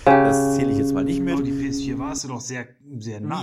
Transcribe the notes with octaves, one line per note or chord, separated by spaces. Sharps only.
C#3 G4